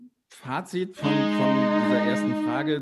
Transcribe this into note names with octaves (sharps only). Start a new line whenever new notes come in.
G#3 D#4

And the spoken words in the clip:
Fazit von, von dieser ersten Frage,